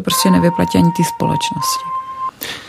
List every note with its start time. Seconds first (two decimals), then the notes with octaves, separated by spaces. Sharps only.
0.10 C6
0.19 A#5
1.58 C6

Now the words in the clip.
prostě nevyplatí ani té společnosti.